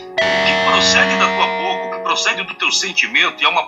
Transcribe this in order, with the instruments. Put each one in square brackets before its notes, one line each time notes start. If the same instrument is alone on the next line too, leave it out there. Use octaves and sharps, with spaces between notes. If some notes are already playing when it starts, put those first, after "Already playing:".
[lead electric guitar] A#4 E5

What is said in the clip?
o que procede da tua boca, o que procede do teu sentimento, e é uma